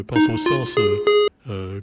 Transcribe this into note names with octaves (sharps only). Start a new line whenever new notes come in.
D#4
F4
G#4
G#4